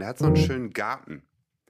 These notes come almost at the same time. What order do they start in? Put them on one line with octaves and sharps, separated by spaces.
D3 D#3 F2 F3